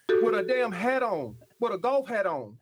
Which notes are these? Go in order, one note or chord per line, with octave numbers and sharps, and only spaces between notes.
F#4 G4 A4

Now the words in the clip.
with a damn hat on, with a golf hat on.